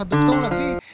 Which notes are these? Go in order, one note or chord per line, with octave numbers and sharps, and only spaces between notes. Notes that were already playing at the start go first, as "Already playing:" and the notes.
D3
D3
F3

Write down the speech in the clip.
הדוקטור לביא,